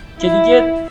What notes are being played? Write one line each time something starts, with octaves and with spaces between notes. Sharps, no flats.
E4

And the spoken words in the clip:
که دیگه